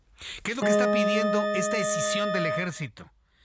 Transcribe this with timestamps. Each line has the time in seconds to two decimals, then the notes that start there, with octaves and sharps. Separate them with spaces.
0.62 G#3 D#5 A6